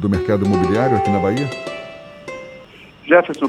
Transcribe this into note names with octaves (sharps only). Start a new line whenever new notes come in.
F#4
G4
F#4
G4
A4
C5
E5
E5
D5
C5